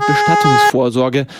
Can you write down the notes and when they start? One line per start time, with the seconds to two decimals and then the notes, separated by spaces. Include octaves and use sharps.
0.01 G#4
0.44 G#4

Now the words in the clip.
Bestattungsvorsorge